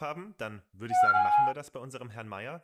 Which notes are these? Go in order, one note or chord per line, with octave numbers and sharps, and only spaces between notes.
F#5
F6
G#5